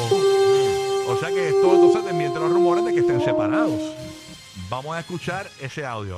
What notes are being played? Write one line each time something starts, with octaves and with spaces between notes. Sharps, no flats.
G4
F4
D4
D#4